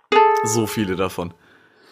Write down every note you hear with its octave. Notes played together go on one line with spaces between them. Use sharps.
G#4 A4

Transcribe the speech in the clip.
So viele davon.